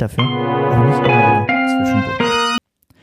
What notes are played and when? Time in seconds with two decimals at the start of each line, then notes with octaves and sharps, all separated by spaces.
0.19 A#2 C#3 B3 C6
1.05 B4 G#5
1.49 C4 F5
1.81 C5
2.20 A#3 A#4 D#6 F#6